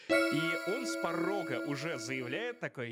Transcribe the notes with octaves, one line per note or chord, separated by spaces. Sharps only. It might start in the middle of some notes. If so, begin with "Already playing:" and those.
E4 C#5 E5 F6 C#7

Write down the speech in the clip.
И он с порога уже заявляет такой,